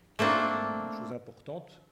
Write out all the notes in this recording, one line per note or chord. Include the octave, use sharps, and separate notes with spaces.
A3 A#3 C4 D4